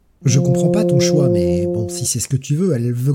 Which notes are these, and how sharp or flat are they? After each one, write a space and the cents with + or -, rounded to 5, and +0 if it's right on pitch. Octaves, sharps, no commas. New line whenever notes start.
F3 +5